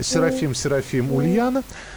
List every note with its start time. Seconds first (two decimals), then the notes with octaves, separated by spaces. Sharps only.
0.11 C4
1.08 B3